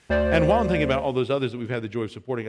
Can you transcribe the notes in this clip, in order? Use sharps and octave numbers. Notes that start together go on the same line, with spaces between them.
D2 C5 D5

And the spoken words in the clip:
And while I'm thinking about all those others that we've had the joy of supporting,